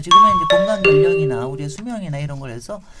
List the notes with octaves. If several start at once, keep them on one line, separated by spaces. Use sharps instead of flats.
C#6
D5
G4